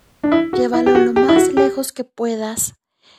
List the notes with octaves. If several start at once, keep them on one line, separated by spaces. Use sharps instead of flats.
D4
E4
F#4
E4
G4
F#4
G4
E4
F#4
G4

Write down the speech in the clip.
Llévalo lo más lejos que puedas